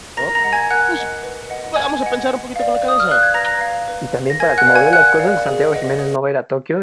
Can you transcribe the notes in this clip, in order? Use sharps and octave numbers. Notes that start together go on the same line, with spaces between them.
A#4 A#5 A#6
A#5 A#6
D#5 F#5
G#5 G#6
A#4 F#5 F#6
D#5 F#5
B4
D#5 F#5
B4 G#5 G#6
D#5 F#5
B4
D5 F5
B4
D#6
F6
D5 F5 F#6
G#6
B4 A#5 A#6
F5
B4
F5
A#6
A#4 G#5 G#6
F#5 F#6
D5 F5
G#5 G#6
A#4 F#5 F#6
D5 F5
G#4
B4 D#5 F#5
G#4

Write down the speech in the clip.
¿no? También. Pues vamos a pensar un poquito con la cabeza. Y también para como veo las cosas, Santiago Jiménez no va a ir a Tokio.